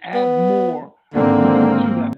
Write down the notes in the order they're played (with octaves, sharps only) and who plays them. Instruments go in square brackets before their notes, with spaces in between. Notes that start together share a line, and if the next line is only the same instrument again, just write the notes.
[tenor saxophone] B3
[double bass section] G#1 A#3 C4 [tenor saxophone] D3